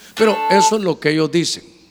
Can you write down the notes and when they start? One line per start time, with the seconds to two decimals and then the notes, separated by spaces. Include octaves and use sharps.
0.17 A3 D4 A4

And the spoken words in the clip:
Pero eso es lo que ellos dicen,